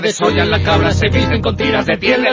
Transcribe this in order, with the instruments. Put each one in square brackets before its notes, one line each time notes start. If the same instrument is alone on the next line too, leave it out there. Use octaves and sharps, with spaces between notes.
[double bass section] F#1 F2 B2 D#3